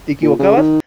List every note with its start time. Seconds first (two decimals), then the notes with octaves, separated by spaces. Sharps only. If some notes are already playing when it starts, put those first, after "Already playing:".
0.22 A#2
0.39 C#3
0.56 D#3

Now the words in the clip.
te equivocabas,